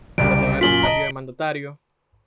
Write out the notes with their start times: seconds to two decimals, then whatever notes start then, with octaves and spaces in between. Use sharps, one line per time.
0.18 F#1 C2 G4 D7
0.61 F#2 A#2 F4 B6 F#7 G7
0.83 D#5 A5 A#5